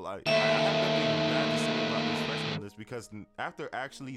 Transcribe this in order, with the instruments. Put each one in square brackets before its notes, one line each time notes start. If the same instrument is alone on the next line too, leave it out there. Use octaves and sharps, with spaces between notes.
[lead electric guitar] D#2 [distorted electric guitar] D#3 A3 [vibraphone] E5